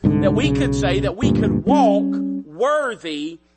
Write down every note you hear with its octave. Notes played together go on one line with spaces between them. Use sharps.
C2 G#2 D3
B1 C#3
D2 G2 A#2
G3 A#3 C#4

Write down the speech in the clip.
that we could say that we could walk worthy